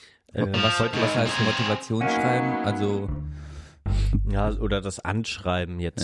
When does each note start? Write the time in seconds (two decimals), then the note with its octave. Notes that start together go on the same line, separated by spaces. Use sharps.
0.54 F3
0.93 G#2 D#3
1.26 C4 G#4
2.01 F#3 A#3 B3 C#4 D#4 F#5
3.08 D2
3.86 G1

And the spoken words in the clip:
Ähm, was heute was heißt Motivationsschreiben? Also Ja, oder das Anschreiben jetzt.